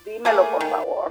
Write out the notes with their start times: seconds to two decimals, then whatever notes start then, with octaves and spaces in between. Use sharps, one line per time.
0.25 A3 A#3 G#4
0.61 D#3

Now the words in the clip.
Dímelo, por favor.